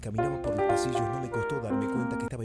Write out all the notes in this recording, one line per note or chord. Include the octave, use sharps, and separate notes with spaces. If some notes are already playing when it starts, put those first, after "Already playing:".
C4 F4
D4
D4 G4
F4
F4 G4
A#4
C4 A#4
A#3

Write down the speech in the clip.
caminaba por los pasillos no me costó darme cuenta que estaba